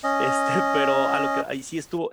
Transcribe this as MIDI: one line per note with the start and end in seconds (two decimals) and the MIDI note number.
0.04 1.41 61
0.04 1.41 75